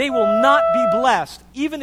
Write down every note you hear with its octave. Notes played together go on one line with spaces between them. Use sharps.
E5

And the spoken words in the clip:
they will not be blessed, even